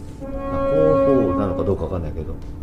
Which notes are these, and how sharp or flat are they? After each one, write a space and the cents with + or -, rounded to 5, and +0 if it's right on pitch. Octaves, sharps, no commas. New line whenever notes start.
C#4 -20